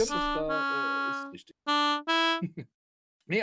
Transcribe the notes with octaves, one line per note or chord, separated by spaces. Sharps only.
D4
C#4
D4
E4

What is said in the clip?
aufgepasst. das da äh, ist richtig. nee,